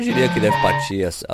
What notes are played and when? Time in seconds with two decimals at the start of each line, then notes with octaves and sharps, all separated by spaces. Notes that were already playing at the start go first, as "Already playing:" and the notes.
0.10 F3 B4 A5
0.49 C#3 D5 A#5